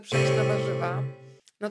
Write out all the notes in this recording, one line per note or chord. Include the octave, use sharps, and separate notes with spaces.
A2 C3 G3 C#4